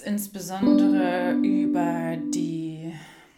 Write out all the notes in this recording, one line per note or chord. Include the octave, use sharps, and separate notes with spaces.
B3 D4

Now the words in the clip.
insbesondere über die